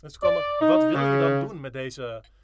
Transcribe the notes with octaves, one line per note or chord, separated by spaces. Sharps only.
D5
D#4
C#3